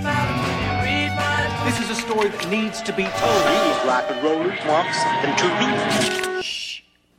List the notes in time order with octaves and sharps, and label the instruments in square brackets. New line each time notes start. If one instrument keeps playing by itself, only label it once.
[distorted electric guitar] B2
A3 F#4
F#5
A#3
[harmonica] F#4 D5 G5
[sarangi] A#5
G#3
F#4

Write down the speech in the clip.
This is a story that needs to be told. These rock and rollers want something to read. Shh.